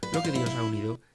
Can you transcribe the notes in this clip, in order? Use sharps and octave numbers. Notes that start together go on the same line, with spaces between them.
B4
F5
C5
E4
E4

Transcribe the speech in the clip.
lo que Dios ha unido